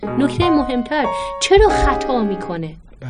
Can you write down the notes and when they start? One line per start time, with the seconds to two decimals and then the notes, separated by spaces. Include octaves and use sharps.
0.03 B2 G#3
0.42 D#5 F#5 C6
1.04 C#5 A#5
1.67 C#4 D#4 G4 G#4 F#5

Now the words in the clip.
نکته مهمتر چرا خطا می‌کنه.